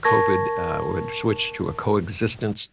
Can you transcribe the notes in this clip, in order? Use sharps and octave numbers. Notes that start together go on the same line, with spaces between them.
A#4 A5 C#6 G#6 A#6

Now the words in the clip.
COVID uh, would switch to a coexistence